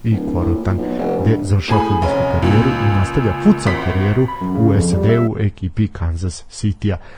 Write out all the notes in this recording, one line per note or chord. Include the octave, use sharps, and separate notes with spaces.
D1
A2
A#2
B1
F1
G2
A2 G#4 G#5 B5
F1 C#4
C#2 A#2
G#1 B6
B5
F#2
C#3
F2
G3
E5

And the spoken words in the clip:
i Korotan, gde završava futbolsku karijeru i nastavlja futsal karijeru u SED-u ekipi Kansas City-a.